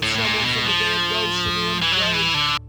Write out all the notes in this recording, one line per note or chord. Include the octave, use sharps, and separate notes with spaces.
A2
A2
A#2
B2
F3
E3
F#3
F3
E3
D3